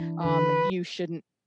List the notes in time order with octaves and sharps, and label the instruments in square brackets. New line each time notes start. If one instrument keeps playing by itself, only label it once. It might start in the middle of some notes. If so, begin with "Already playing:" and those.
Already playing: [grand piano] E3 D4
[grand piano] D3 [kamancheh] B4